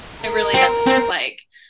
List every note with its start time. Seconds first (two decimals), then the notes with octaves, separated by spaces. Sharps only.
0.23 A#4
0.54 C4
0.87 C4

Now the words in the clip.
It really does. Like